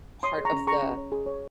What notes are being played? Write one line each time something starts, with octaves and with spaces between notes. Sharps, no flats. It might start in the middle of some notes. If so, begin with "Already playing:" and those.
C#5 C6 D#6
G#4
A#5 C#6
C#4
G#4 A#5 C#6
C#4
C#5
G#4
C#5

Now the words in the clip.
part of the